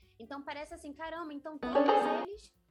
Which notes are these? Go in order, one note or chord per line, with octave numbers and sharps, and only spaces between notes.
B3
C#4 D4 C#5
G#4 A4 C5 G#5 A#5
B3 D#4